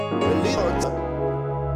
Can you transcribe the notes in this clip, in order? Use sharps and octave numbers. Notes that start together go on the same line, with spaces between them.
D#3 F#3 A#3 C#4 F4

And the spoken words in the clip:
Thoughts